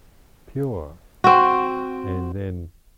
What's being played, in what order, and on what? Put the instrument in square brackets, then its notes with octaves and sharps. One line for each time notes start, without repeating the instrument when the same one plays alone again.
[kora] C4 F#4